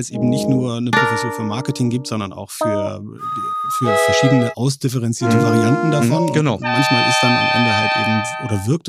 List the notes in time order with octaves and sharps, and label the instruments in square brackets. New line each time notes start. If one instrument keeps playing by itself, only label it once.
[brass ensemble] F#2 D#3 G#3
[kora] D4 A#4
[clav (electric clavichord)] D#4
[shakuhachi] D#6
[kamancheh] G#4 E5 [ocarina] B4
[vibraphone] A3 D4 A#4 [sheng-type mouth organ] F4
[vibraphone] C#5 D5 A#5
[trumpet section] D#5 G5 A5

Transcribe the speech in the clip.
es eben nicht nur eine Professur für Marketing gibt, sondern auch für, für verschiedene ausdifferenzierte mhm. Varianten davon. Mhm, genau. Und manchmal ist dann am Ende halt eben, oder wirkt